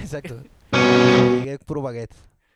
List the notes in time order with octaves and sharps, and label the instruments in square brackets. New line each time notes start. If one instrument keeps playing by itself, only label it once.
[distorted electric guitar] C2 C#4 [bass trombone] B2